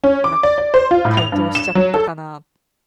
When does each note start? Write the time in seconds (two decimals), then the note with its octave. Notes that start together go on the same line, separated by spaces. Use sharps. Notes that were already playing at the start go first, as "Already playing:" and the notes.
0.04 C#4
0.24 D6
0.43 D5
0.58 D5
0.74 C5
0.91 F4
1.05 A2
1.17 F7
1.32 G2
1.55 E7
1.75 F#3
1.94 A4